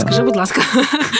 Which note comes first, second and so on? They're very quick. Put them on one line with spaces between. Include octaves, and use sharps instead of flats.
E5 G4 A#4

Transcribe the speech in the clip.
скажи, будь ласка,